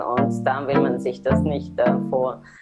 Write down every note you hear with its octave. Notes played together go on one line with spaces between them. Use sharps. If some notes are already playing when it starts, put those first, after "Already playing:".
A#2 G3 A#3
D3 G3 C4 E4 A#4
F2 D3 F3 A3 D4
D3 G3 A#3 E4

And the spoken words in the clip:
Und da will man sich das nicht davor